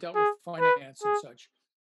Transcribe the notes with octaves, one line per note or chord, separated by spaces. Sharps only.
G#4
B4
G#4